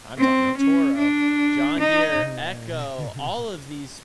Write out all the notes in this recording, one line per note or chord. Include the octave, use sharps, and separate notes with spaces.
C4
C#4
D4
D#4